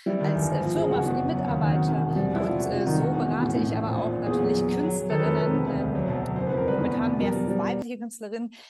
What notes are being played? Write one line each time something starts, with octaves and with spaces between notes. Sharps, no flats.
G3 E4
D#3
G1
G#1
F3
G#3
F#1 F#4
E2
F#1
F#3
D#2
D#3
C3 F#4
E1
C3
G3
B1 E4
G3 F4
F1 F#4
C3 F4
D#3 D#4
E1 F#4
E2
E1
A2
A2
A1
A#1
A#2
A#2
E2 G#4
F#3
F#3
F#3
F#3
F#3
D#3 A4
B4
F2 A#4
C3 B4
E1
D2
D2
F#3
B1
F#3
F#1 C5
F2 B4
A#4
D3 B4
E2
B2
B2
G3 A#4
G3
G3